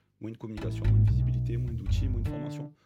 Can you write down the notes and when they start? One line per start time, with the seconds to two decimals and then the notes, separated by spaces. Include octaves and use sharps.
0.57 A1 E4
0.84 G#1 G#2
1.07 B1
1.68 D#1
1.86 G1 E2
2.25 D3